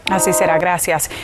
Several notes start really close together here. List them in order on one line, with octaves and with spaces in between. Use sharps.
A5 F4 D#4 C5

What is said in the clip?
Así será, gracias.